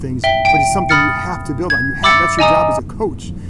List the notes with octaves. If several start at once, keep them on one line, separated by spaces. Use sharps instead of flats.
E5 G5 G7
G5 D7
B5 D#6 F6 A6 C#7
G#6
E5 B5 D6 E6 A6 C#7
D#5 G#5 A#5 D#6